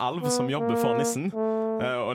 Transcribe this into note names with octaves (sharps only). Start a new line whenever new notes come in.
B3
A#3
A3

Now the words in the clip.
alv som jobber for nissen. Og